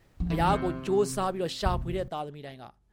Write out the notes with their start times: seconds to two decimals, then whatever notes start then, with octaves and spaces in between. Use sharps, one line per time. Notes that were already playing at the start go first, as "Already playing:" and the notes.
0.20 F3
0.30 E3
0.39 D3
0.50 C3
1.66 C3